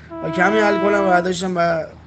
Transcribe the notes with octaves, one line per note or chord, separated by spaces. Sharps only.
E4